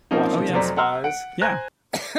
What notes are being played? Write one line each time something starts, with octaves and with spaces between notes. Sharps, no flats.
F3 A#3 C4 C#4 D#4
F1 F#3 C5 D5 A#5 B6
F#5 A#5 C6 E6 F6
F#5 D7
C5 G#5 A#5 F#6 G#6 A#6